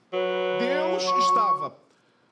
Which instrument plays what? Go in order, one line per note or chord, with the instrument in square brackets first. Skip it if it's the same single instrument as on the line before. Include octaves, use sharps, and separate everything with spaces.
[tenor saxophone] F#3 [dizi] B4
[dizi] C#6